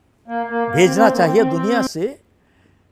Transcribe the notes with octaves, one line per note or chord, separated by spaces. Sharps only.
A#3
A#3
A#3
C4
C4
A#3
C4
C4
C4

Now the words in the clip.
भेजना चाहिए दुनिया से।